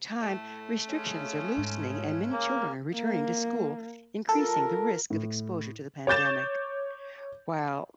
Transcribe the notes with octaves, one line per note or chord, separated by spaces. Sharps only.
A2 A3
C#3 G#3 C#4
G#2
A#3
A#3
F4 A4 A#4
A2
C#5 D6 G6 A6 E7